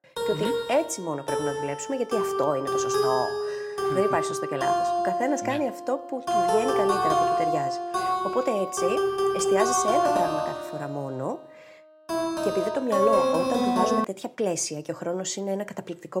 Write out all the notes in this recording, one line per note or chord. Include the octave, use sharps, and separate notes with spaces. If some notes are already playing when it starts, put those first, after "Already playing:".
A#4
A#4
A4
G4
G4
G#4
G4
F4
F4
A4
G4
F#4
F4
F#4
G4
G4
G4
G4
F#4
F4
D4
D#4
E4
D#4
C#4
C4
C4
B3
A3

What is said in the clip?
και ότι έτσι μόνο πρέπει να δουλέψουμε, γιατί αυτό είναι το σωστό. Δεν υπάρχει σωστό και λάθος. Ο καθένας κάνει αυτό που του βγαίνει καλύτερα, που του ταιριάζει. Οπότε έτσι εστιάζει σε ένα πράγμα κάθε φορά μόνο και επειδή το μυαλό, όταν του βάζουμε τέτοια πλαίσια και ο χρόνος είναι ένα καταπληκτικό